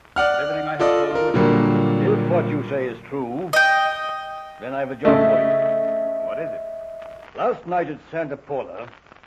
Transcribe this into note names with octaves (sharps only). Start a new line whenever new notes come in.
D5 F#5 F6
F4 A4 D5 D#5
F4 A#4
A#2 D3 F#3 G3 A#3
D#5 G5
C#3 A3 D#5 E5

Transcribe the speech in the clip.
that everything I have told you is the truth. If what you say is true, then I've a job for you. What is it? Last night at Santa Paula,